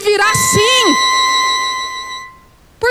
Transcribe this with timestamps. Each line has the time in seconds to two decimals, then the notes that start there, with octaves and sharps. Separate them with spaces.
0.22 C6 B6